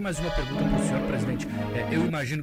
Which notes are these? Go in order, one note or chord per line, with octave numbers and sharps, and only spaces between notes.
D5 D#5 G#5 B5 D6 F#6
D#3 E3 G#3 C#4 D4 E4
G#2 G#3 A#3 A#4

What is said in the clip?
mais uma pergunta para o senhor, presidente. É, eu imagino